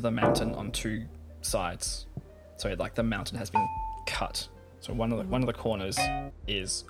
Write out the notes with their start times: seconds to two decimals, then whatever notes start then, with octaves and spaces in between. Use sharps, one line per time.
0.22 C2 A#2 D3 E3 B3 D5
3.55 A5
5.97 C#3 D#5 F#5